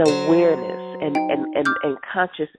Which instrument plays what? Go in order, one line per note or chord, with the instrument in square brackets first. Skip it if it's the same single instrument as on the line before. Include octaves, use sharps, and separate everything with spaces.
[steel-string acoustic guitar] F#3 C5
[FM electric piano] D#4 [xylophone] G5
[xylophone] D6 F6 G6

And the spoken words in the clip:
awareness and, and, and, and conscious